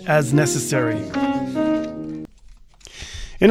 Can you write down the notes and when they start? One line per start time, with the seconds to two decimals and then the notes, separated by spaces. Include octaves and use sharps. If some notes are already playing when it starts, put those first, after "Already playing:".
Already playing: F#3
0.12 D#2
0.32 C3 F4
0.53 C3
0.73 C#4 D#4
0.94 F#2
1.14 C4 C#4
1.35 C2
1.55 D#2 D#4
1.76 D#2
1.96 D#3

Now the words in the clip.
as necessary. In